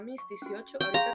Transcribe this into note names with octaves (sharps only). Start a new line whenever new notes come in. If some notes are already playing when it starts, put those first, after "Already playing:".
C#6
C#4 F#4
G5 C#6
G#4 F5 A#5 C6